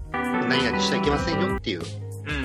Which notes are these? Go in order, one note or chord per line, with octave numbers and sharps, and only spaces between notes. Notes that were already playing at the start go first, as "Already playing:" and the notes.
B3 G4
F#3 A4
F#3 B4
G3 B4
E3
C4
G3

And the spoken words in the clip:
何々しちゃいけませんよっていううん。